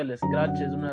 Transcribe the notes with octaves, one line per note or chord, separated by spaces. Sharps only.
F#2 D3 F#3 A#5
F#5